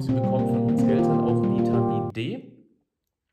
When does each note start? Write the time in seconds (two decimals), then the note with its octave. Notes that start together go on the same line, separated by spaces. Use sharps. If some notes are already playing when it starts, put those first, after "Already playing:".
Already playing: C3
0.09 A#2 C4
0.24 G3
0.39 A#3
0.54 A#2
0.68 D#3 A#3
0.78 C4
0.83 A#3
0.89 G4
0.99 D#3 F4
1.14 A#3
1.28 A#2 F4
1.43 G3
1.58 A#3 F4
1.73 A#2 G4
1.89 D#3